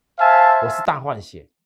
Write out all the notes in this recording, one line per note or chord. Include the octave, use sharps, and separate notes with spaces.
C5 E5 F5 G#5 A5